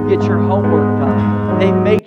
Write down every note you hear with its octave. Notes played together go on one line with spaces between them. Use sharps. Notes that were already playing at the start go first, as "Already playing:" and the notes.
Already playing: G#2 G#3 B3 D#4
G#2
G#3 B3 D#4
G#2
F#3 D#4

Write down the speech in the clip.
get your homework done they make